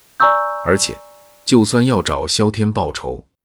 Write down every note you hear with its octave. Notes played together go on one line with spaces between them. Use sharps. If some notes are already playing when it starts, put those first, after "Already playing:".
D5 G#5 A#5 C#6 E6 G6